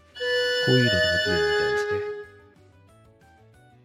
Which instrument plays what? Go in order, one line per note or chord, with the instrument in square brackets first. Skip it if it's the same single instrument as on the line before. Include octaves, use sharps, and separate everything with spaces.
[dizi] B4 [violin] F#6 A6
[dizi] D#5
G#4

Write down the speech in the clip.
こういうのにも出てるみたいですね。